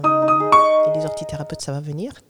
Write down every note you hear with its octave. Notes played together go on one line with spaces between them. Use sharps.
D#4 D#6
D#4
D#6
G#4
C#6
D#5